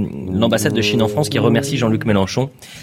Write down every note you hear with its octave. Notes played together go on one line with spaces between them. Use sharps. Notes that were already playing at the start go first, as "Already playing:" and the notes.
F#2
G#2
C#3
D#3